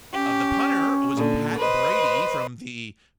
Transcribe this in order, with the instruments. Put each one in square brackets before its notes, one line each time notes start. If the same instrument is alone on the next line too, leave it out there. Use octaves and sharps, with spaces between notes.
[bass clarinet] C#4 [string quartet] G4
[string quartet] A#2 D3
B4 C5 D#5